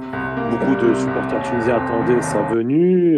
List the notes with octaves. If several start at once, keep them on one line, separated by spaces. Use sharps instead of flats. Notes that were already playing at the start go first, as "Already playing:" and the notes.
Already playing: C3
C2
A#3
G3
C3
C2
D#2
F1
C4
D#3
D#2